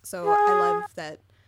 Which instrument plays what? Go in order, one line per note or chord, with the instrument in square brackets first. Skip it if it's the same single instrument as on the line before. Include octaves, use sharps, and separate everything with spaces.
[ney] G#4